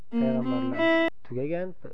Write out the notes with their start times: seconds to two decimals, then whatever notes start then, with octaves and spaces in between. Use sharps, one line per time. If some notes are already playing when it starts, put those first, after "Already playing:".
0.12 A#3
0.44 C4
0.75 E4